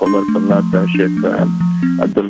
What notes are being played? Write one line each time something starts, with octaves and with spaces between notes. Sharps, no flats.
D4 C6
A3
F3
F3
D4
A3
F3
F3
C4